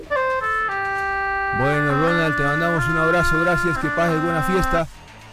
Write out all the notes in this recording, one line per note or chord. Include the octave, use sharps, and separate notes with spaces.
D5
C5
A4
G4
D4
C4
D4
D4
F4
C4
D4
C4